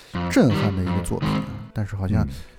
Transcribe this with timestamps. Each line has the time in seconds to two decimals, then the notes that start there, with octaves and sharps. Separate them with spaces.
0.15 F2
0.51 D#3 G3
0.87 F2
1.22 D#3 G#3 C4